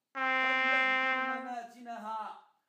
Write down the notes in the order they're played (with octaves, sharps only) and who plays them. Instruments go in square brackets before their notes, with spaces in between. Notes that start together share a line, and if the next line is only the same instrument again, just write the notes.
[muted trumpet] C4